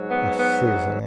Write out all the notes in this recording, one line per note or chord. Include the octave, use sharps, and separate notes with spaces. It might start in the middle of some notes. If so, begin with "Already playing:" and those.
Already playing: G#2 F#3
B3
B3
B3